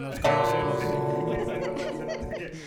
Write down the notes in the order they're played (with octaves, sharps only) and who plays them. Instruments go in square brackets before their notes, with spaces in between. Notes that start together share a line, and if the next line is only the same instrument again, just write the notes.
[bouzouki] A#2 D3 F#3 E4